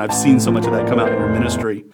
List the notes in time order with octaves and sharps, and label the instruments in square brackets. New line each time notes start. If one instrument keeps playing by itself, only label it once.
[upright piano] A1 A5
A2
F3
A#3 A#5
D5
A1
A#4
A2
C5
F1
E2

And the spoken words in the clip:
I've seen so much of that come out in your ministry.